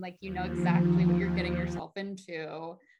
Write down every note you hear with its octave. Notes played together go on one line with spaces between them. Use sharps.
D#2 F3